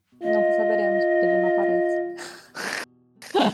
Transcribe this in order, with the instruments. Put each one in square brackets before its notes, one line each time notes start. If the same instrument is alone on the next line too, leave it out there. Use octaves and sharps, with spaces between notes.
[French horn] F4 [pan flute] D#5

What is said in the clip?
Nunca saberemos, porque ele não aparece.